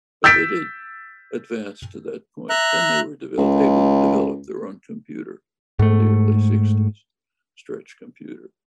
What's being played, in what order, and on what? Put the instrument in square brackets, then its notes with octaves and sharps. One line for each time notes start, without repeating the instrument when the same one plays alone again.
[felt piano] E6 G6 A6 B6 D7
[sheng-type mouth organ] E5 A#5 F#6
[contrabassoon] C#2
[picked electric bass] G#2 A3